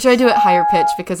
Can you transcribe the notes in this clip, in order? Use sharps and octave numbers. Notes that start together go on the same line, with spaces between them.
F5 G#5